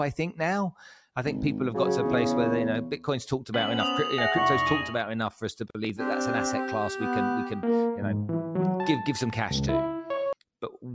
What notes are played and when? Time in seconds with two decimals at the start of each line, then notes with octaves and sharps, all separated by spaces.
1.26 G#1
1.75 C#3 F#3
2.05 E2
3.54 B3 C#4 C5 B6 F#7
3.80 D#6 F7
4.18 G#4 E5 F#5 G#5 A#6
4.36 F1 E4 D5 C#6
4.67 G#4
5.99 C4 D4 G4
6.51 G4
6.99 B3
7.63 A#3
8.02 G#2
8.29 E3
8.55 F#3
8.80 A5
9.51 C#2
9.69 E4
10.10 C#5